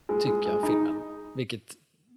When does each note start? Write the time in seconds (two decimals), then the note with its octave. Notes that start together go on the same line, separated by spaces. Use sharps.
0.09 G#3
0.27 G#3
0.46 G#3
0.63 D#4